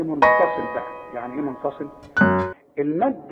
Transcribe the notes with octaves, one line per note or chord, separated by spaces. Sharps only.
B4 D#5 G#5 B5 C#6 A#6
F#2 F#6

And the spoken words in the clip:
منفصل بقى. يعني إيه منفصل؟ المد